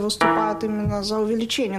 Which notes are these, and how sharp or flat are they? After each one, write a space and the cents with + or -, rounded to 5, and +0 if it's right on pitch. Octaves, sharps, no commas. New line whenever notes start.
E3 +0 A#4 +15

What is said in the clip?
выступают именно за увеличение.